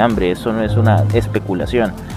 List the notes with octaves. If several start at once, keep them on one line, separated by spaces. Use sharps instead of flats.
G#2